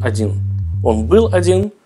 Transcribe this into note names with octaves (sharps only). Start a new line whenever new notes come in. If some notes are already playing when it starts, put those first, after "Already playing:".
Already playing: G2
E2
G2
E2
G2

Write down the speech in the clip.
один. Он был один,